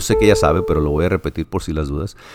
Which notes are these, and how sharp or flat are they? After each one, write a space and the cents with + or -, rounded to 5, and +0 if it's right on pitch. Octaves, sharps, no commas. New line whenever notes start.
A4 +0